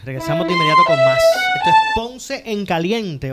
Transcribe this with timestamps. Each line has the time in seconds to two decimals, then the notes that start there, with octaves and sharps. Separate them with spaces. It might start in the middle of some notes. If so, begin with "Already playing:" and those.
0.18 E4
0.51 C6
0.88 E5
1.34 F#5
1.63 A5